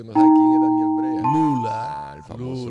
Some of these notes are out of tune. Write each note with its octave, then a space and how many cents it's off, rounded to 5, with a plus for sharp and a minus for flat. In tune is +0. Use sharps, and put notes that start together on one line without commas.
D#4 +15 G5 +0 A#5 +0
A5 +0 C6 +5